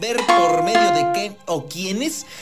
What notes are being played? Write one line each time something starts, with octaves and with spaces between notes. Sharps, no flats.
B5
F4 C#6
F4